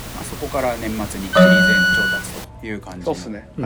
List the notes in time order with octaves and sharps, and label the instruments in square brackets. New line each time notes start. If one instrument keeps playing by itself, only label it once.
[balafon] F3 F#3 C#5 [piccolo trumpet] F#6